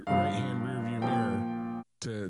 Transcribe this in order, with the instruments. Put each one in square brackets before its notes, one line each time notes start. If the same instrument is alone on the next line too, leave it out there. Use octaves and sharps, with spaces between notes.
[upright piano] G2 F3 F5
A#2 F3 G5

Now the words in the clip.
right hand rear view mirror to,